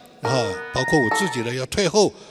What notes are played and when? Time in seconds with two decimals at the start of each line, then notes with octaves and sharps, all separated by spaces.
0.25 A#4
0.53 B3
0.77 A#5
1.11 A4